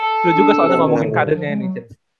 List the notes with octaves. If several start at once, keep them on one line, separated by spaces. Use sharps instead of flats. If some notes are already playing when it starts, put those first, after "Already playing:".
Already playing: A4
D4
D4
C#4
C#4
C#4
D3
B2
D3
F3
G#3
F#3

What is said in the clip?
Seru juga soalnya Benar, ngomongin benar, karirnya ini, Chan.